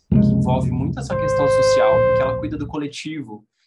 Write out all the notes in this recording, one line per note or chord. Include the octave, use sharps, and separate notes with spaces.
C#2 F#2 C3 F3 G#3 A#3
G#1 C5
D1 A#1